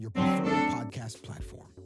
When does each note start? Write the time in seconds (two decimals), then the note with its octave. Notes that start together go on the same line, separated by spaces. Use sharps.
0.15 D3 F#3 C4
0.44 A3 D4 A4